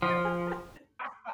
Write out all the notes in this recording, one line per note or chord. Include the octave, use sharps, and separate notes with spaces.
F3